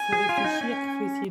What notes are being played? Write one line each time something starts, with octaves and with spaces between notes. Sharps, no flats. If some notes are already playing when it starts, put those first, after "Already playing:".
Already playing: G#5
G#4
F4
C#4
D#4
C#4